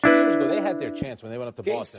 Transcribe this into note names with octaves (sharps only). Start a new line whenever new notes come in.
D4 E4 B4